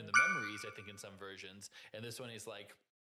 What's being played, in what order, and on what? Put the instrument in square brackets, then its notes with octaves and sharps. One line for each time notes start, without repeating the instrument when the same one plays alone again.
[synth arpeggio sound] D6 F6 F#6 C#7 D7